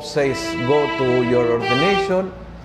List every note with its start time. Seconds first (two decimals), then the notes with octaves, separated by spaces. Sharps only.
0.25 E4
1.63 G4